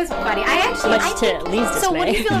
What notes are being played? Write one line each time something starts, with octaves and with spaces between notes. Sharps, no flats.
G3 A#3 C#4 F4
A4
E4 G4
E4 G4
F4 A4
G4
G3 D4 F4 A4
A4
F3 C#4 E4 G4